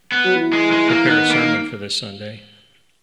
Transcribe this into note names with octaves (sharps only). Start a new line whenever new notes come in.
B3
F#3
E3
G#3
G#3
A#3
D#3 B3
A#3
D#3